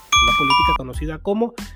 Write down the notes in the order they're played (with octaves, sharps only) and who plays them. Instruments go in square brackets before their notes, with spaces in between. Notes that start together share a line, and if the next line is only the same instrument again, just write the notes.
[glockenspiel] D6 D7
B5